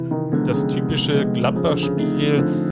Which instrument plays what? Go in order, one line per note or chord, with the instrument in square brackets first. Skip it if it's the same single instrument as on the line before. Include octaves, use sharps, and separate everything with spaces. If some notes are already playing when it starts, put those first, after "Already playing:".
Already playing: [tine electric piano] C3 [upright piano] E3
[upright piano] D#3
[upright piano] D3 [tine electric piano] F3 G#3 B3
[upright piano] C#3
[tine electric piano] C3
F3 G#3 B3
[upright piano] C#3 [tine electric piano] F3
[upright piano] D3
C#3
[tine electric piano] A3 C4 D#4
[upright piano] D3 [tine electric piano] F3